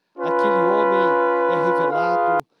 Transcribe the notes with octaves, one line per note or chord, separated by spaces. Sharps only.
C#4 F4 B4
F4 G#4 B4 F5